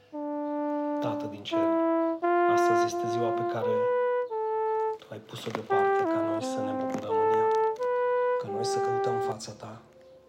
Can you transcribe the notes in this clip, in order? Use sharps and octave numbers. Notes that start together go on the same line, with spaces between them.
D4
E4
F4
F4
B4
A4
G4
E4
C4
A4
B4
G4